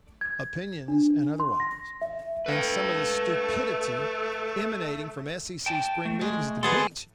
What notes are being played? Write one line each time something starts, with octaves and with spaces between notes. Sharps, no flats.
G#6
D4
C6
A#6
E5
A3 B4 F5
G5 A5
A3
G#3
B3 G#4 A4 D5 C6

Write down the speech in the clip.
opinions, and otherwise, and some of the stupidity emanating from SEC spring meetings at the beach.